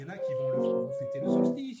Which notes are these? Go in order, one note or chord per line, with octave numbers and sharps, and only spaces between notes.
C5
C#3 F#3 A#3
C#5
C3 E3 G3 B3